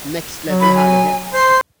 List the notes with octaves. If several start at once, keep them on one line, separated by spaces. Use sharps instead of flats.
F#3
B5
G#5
C5 C6